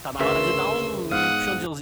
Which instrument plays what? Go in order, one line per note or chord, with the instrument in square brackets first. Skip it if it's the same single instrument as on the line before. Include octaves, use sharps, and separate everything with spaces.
[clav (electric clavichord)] D2 C#3 E5 [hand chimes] A#4 B4 C#6 [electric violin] C6 E6
[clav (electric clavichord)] G#2 F5 [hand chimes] B3 [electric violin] F#5 D#6